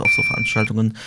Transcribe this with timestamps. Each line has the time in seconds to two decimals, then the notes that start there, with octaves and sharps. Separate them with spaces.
0.05 D7